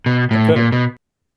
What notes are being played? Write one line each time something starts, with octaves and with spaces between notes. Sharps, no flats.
B2
A2
A#2
B2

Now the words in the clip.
amphetamine.